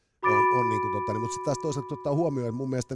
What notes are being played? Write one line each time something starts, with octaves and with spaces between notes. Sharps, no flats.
F#4 B5 D6 A6 D7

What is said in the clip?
on, on niin kuin, tota, niin, mutta sitten taas toisaalta ottaa huomioon, että mun mielestä